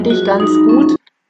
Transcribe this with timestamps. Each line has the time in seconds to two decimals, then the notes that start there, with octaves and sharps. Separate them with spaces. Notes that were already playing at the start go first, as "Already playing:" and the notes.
Already playing: F#2 F3 G#3
0.10 F#4
0.40 D#4
0.69 F#2 F3 G#3 C#4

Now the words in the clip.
dich ganz gut,